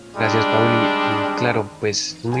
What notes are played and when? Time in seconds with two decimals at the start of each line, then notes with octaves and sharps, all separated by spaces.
0.16 G3 G#3 D4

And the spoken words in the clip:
Gracias, Pauli. Y claro, pues es muy